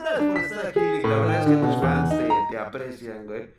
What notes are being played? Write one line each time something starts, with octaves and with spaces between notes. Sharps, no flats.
D4
B6
G#4
A2
G5
D3
B2
E2
D#4
A#5